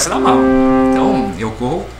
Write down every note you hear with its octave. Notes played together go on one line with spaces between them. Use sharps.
C4 G4